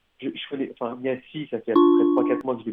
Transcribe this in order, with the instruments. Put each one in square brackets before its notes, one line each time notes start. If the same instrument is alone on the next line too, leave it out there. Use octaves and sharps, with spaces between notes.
[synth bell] D4 F4 C#6